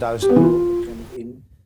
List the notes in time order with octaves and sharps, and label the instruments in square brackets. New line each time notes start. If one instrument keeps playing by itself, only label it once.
[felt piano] G4
B3
E3
F4